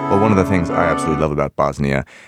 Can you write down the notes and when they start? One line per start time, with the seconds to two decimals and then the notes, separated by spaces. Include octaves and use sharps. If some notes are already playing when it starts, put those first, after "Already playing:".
Already playing: C#3 B3 E4 A4
0.25 A3 D4
0.69 B3 A4 D5 F#5
1.02 B3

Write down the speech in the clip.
Well, one of the things I absolutely love about Bosnia